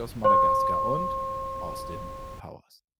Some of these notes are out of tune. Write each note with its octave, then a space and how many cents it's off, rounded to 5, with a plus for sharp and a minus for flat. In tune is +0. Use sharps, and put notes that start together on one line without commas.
C5 +35 C6 +40